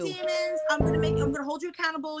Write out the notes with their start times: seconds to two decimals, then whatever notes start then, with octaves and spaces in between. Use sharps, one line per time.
0.19 D#5
0.80 G#1 E2 A4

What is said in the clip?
Demons. I'm gonna make. I'm gonna hold you accountable.